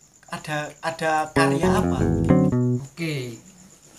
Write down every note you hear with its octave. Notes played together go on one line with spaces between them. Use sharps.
C#3
F1 F#3
F2
G#1 E2
F#2 D3 F#3 C4
B2